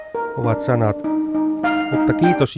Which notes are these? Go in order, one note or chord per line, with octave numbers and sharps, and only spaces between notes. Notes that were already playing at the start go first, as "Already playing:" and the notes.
Already playing: D#5
A#4
D4
D4
D#4
D#4
D#4 F5
D#4
D4 G5